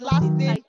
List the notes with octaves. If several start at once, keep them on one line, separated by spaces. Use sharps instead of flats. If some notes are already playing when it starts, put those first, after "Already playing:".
E3
D#3 F#3